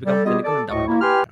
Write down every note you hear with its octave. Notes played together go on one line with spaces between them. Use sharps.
G3 A4
G3 B3 F4 G4 G#4 D#5
A4 D5
D2 A2 D#5 C#6
A#3 E4
G4 B4 G5 G#5 C6 F6